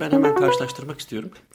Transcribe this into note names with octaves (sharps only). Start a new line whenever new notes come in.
C#4
A4
F#4
B4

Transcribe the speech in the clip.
Ben hemen karşılaştırmak istiyorum.